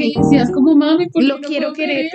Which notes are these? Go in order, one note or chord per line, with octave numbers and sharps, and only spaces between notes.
C#2 D#3 G3 G#3 A#3
F#4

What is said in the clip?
que decías como mami, ¿por qué Lo no quiero querer.